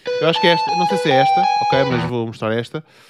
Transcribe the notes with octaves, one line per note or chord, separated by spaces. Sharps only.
B4
A5
G#5
B4
G5
G#5
B4
E2